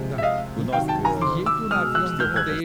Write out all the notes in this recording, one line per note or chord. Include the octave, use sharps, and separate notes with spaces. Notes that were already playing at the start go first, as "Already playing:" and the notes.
Already playing: C3 F3 G#3
E5
D#5 F5
C3 D#3 F#3 F5 G5
G5 A5
G#5 A#5
C6 D6
D6 E6
B2 G#3 D#6 F6
E6 F#6
F6 G6
F#6 G#6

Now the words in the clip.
Da. Cunosc uh, Iei tu un avion de unde povestea.